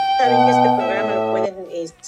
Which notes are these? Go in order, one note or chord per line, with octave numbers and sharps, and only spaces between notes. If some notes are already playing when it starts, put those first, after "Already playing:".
Already playing: G5
B2
A2 E5